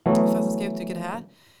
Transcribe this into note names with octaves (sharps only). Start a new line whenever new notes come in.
E3 F#3 A3 B3